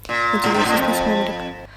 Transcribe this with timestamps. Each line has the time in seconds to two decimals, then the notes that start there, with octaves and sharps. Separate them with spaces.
0.09 A#2
0.44 A2
0.54 G2
0.65 A2
0.77 F2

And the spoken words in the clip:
Удивился Снус Мумрик.